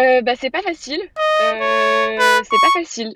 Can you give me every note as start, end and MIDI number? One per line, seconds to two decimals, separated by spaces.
1.18 1.50 75
1.61 2.09 73
2.19 2.38 71
2.51 2.75 85